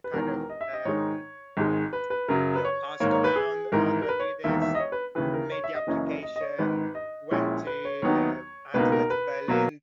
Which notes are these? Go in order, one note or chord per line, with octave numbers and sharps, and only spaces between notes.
B4
E1 E2 D#3 A#4
D#5
E5
D#5
G#2 D#3 G#3 D#4 C#5
G#1 G#2 D#3 G#3
B4
B4
F#2 C#3 F#3 A#4
B4
C#5
G#2 D#3 A#3 C#5
C#5
B4
G#4
G#1 G#2 E3 A#4
A#4
B4
C#5
E1 E2 D#3 A#3 E5
E5
D#5
C#5
B4
D#2 C#3 E3 B4
A#4
C#5
E5
D#5
F#1 F#2 E3 A#3 C#4
D#5
D#5
C#5
G#1 G#2 D#3 B4
D#5
A#1 A#2 G#3 C#4 E4 C#5
B4
C#5
D#2 D#3 F#3 B3 D#4 C#5
C#2 B2 A#3 D#4 B4
A#4
B4
B2 F#3 A#3